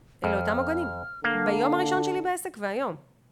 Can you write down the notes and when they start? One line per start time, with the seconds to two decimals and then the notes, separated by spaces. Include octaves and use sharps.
0.24 F2 F6
1.24 D3 A#3 F5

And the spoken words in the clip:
אלה אותם עוגנים. ביום הראשון שלי בעסק והיום.